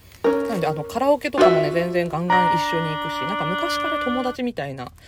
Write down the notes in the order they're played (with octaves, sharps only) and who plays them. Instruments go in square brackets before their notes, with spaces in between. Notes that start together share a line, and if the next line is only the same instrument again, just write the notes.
[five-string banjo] C#4 A#4
F4 F#4 G#4 E5
[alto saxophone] D4 [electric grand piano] A#5 A#6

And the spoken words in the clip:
なので、あの、カラオケとかもね、全然ガンガン一緒に行くし、なんか昔から友達みたいな